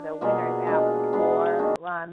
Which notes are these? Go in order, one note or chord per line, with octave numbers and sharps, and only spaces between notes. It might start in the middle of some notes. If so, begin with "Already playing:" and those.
Already playing: D4
B2 A#3 F4 G#4
G#3 D4 F4
G#3 B3 D4 G#4
D#3 A#3 D4 F#4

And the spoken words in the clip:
the winners out before Ron